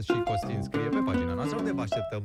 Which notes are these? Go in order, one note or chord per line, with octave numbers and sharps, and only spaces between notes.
F4
F5
C2
D3
C4
B3
D3
F#2
E5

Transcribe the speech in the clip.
și Costin scrie pe pagina noastră unde vă așteptăm